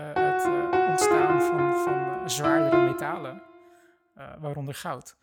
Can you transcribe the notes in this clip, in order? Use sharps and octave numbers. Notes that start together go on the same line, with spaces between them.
F#4
F4
F#4
G#4
F4
F#4
F4
F4
F#4
E4
F4